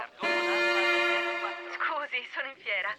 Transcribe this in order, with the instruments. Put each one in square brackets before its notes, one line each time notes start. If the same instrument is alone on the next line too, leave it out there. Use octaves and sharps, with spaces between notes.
[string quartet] F4 D5 A#5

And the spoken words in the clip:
Tartufo d'alba allo stand 4. Scusi, sono in fiera.